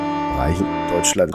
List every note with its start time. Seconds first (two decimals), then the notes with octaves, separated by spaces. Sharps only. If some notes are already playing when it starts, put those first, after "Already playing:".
Already playing: F#2 E3 D4
0.56 E2 C3 E3 D4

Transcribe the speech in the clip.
Bereichen Deutschlands.